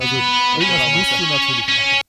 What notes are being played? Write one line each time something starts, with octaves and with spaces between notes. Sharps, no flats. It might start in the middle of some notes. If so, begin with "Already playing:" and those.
Already playing: B3
C#4
C#4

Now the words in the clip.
Also der irgendwas musst du natürlich machen.